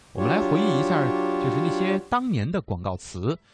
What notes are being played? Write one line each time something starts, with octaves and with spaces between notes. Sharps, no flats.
F#3 D4 F4 G4 C#5